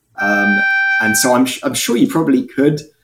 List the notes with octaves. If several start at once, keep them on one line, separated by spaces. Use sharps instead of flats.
G5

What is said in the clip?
Um, and so I'm, I'm sure you probably could